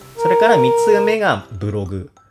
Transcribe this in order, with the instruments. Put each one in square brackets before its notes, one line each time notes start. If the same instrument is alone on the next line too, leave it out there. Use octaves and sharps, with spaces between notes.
[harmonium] A#4